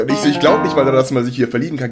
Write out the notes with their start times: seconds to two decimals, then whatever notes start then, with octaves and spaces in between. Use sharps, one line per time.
0.10 G#3
0.23 F#3
0.35 F3
0.47 F2 D#3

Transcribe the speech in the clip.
Ich. Ich so, ich glaube nicht mal daran, dass man sich hier verlieben kann.